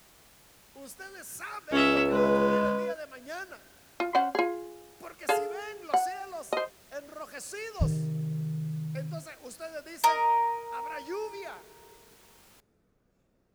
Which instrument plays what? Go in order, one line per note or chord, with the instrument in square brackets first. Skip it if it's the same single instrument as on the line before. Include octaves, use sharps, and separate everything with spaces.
[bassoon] C#2 [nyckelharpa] C#4 E5
[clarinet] G#3 [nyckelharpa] B4
[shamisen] F4
C#4 C5 F#5
F4 G#4
G#4 A4 F5
F#5
C5 D#5
[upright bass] C3 D#3
[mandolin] A#4 D#5